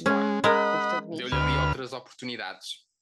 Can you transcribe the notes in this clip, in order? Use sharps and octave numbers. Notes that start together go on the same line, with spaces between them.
G#3 C#4
G#3 A#4 D#5 F#5 B5
D2 B4 F6